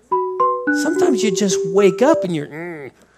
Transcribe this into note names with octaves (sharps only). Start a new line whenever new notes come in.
F#4 B5
B4 C6
D4 F#6
F#4
G4
G4
G4 E6
D5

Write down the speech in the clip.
Sometimes you just wake up and you're mm,